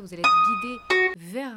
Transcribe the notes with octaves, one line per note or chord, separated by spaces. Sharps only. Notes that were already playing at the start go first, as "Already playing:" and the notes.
D#6
F#4